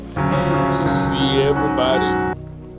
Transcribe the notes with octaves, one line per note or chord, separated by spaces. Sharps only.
D2 C#3 F#3
D2 C#3 F#3
C#2 C#3 F#3 C#4 F#4
C#2 C#3 F#3 C#4 F#4
G#2 F#3 C#4 F#4
G#2 F#3 C#4 F#4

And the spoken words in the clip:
to see everybody